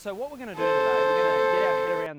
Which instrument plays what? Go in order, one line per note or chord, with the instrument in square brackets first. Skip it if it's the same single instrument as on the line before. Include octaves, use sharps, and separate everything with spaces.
[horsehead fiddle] A4 C5